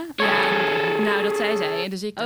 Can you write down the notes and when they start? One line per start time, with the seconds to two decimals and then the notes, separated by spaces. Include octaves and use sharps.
0.20 G#4 A4 C#5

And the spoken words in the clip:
Oh, Ja, dat kon ik echt niet. Nou, dat zei zij. En dus ik Oh.